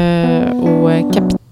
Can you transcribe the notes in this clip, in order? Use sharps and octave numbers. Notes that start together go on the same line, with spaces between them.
B3
D4
F#3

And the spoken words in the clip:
au Capitole.